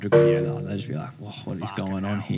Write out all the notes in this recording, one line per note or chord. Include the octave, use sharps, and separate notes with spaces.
D3 F4 A#4 D5